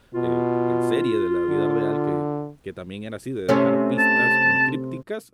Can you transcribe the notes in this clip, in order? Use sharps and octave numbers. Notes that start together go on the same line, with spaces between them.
B2 F4
D3
C3 A3 C#4
A5